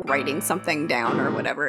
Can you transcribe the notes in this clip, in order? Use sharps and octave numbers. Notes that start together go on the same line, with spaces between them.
A1 E6 D7
A2 C3 D#3 F3 F#3 G#3